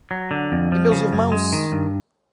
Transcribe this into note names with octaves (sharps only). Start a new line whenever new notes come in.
F#3
D3
F2
F3
C#3
F#2
G#3
D#3
G2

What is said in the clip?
E meus irmãos,